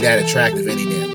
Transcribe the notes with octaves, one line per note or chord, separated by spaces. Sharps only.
E3 A4
E3
E3
G4
B3 G4
E3